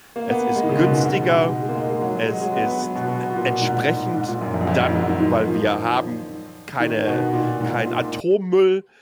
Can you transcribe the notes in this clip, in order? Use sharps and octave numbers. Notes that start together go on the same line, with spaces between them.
A#3
B3
G#3
D#3
C#3
B2
G#2
B2
G#3
A#3
G#3
F#3
F#3
G#3
F#3
B3
B3
F#3
B2
B2
B2
A#2
G#2
G#2
A#2
F#2
F2
F#2
F2
F#2
G#2
D#3
D#3
F3
D#3
B2
A#2
G#2
A#2